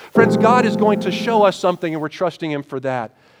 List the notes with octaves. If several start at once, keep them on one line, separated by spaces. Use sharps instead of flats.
G#2 B2 F3 G3 A3 C4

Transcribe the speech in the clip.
Friends, God is going to show us something, and we're trusting Him for that